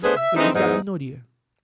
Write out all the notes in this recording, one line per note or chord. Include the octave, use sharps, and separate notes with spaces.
A3 B3 D4 G#4 B4 C5
E5
D3 E3 G#3 C4 D#4
E2 G#2 D#4